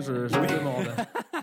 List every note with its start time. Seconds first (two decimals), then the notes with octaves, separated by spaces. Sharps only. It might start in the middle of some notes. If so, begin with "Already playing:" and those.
Already playing: C#3 F#3
0.33 C#3 F#3 A#3 G#4
0.49 F#4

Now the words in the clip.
Je, je Oui. me demande.